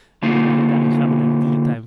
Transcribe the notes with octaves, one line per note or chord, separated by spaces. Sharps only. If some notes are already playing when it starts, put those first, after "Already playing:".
D3 A#3 D#4 F4